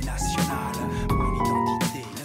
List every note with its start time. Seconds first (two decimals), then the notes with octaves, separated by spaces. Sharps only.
0.20 E2 C#3 F#3 G#5
0.35 D6
0.50 D2 C#3 F#3 A3 C#6
0.65 B5
0.80 E2 B2 G#3
1.10 F#2 D#3 G3 A#3 C#6
1.20 C#6
1.24 C6
1.40 A#2 G3 A#3 B5
1.55 A#5
1.67 A5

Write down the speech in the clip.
nationale. Mon identité ne